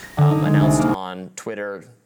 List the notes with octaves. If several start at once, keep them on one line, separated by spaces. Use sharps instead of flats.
A#6
D3
D#4
G#3
C2
A#3